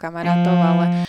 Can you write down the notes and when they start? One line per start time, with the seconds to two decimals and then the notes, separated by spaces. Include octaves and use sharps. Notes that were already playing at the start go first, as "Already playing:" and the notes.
0.23 F3